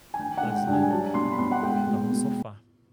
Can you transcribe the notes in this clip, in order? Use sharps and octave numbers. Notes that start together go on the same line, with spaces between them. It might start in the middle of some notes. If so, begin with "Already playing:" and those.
G#5
D#3 G5
F#5
G#3
G5
G2
G#5
G#5
F#3 A5
B2 C6
B5
B2 C6
F#5
G#3 G5
B2
B2